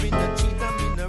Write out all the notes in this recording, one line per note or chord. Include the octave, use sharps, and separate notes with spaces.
F2 C3 A3 C4 G#4 D#5 E5
C#5